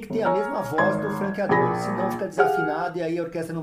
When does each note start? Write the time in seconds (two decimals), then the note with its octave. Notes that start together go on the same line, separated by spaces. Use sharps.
0.10 G1
0.25 C#5 G#5 A#5 E6 F6
0.78 G#1 C#5 C6 G#6
1.49 A#1 A#2 G#4 G#5 B5 A#6
2.37 G4 G#4 F5 F#5 F6